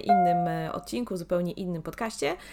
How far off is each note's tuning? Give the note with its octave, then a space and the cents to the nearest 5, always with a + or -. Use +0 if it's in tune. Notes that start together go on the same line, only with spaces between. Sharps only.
F5 +20